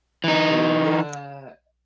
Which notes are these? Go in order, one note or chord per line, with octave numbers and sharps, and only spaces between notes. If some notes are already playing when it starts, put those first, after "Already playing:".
E3 D#4